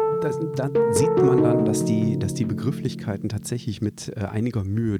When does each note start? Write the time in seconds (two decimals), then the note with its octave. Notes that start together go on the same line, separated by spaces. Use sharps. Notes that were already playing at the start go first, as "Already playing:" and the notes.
Already playing: A4
0.12 F3
0.33 C#3
0.54 C#3
0.75 A3 A#4
0.96 F3 A4
1.17 C#3 F#4
1.38 C#3 D#4
1.59 A3
1.81 F3
2.02 C#3
2.23 C#3
2.44 A3
2.65 F3